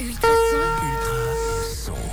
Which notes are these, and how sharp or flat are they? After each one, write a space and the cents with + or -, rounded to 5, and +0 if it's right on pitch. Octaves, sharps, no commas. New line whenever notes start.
A#4 -35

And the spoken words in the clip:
Ultrason. Ultra son.